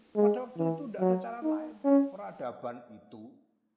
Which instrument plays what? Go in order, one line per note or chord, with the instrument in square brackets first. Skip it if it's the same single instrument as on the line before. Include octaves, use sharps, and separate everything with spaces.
[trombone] G#3
E3
F#3
D#4
C#4